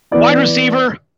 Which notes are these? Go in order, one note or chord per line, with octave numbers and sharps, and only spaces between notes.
E3 B3 E4 D5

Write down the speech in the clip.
wide receiver,